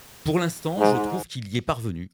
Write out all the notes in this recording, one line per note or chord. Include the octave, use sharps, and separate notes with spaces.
G#2